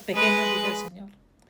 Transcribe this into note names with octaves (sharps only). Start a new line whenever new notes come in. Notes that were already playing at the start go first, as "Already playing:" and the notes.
G#3 B4